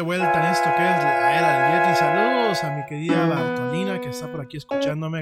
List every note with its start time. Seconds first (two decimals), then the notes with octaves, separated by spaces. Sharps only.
0.20 F4 B4 C#5 E5 G#5
3.09 E3
3.36 B3
4.71 C#4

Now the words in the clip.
vuelta en esto que es la era del Yeti. Saludos a mi querida Bartolina que está por aquí escuchándome.